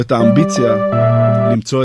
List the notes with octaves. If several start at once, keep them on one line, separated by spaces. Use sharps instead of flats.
G3 D5
G3 D5
A#2 E5
G3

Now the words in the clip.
את האמביציה למצוא